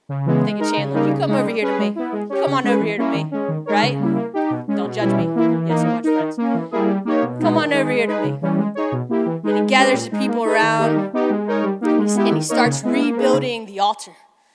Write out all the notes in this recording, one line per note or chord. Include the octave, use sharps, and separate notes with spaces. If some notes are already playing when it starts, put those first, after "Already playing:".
C#3
E3 G#3 B3
G#3
D#4 A#4
C#3
G3 A#3 D#4
C#3
G#3 D#4
G3
C#4 G#4 B4
G#3
B3 E4
G#3
C#4 G4 C#5
C#3
G#3 C#4 G#4 B4
E3
A#3 C#4 E4
D#3
G#3 C#4
D#3
G#3 D#4 A#4 C#5
C#3
G3 A#3 E4
A#3
D#4 G4
B2
G#3 C#4
B2
G3 C#4 E4
E3
A#3 E4
E3
A#3 D#4
A#3
D#4 A#4
D#3
A#3 C#4
E3
G3 A#3 E4 G#4
G3
A#3 D#4 G4 C#5
B2
G#3 B3 D#4
D#3
G#3 D#4
G#3
D#4 G#4 B4
C#3
E3 G3 C#4
G#3
D#4 G#4 C#5
B2
A#3 E4 G4
E3
G#3 D#4 G#4 B4
G#3
C#4 G4 B4
A#2
G#3 D#4
A#3
D#4 G#4 B4
D#3
A#3 D#4 G4
G3
B3 D#4 G4
G#3
D#4 A#4 C#5
G3
A#3 D#4 G4
G#3
B3 E4 G4
D#3
A#3 D#4 A#4 C#5
C#3
G#3 B3 E4
A#3
D#4 G#4 B4
C#3